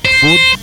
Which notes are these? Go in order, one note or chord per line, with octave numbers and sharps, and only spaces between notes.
C5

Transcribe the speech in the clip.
Food.